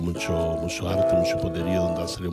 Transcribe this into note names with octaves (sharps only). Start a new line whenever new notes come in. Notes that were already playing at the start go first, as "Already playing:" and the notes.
A3 C#4 E4
C3 E3 A3
E3 A3 D4